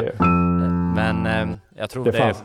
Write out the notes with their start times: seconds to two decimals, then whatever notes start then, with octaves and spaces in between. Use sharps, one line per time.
0.20 F2 E6 D#7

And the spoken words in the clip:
Nej. Eh, men eh, jag tror det, det fanns...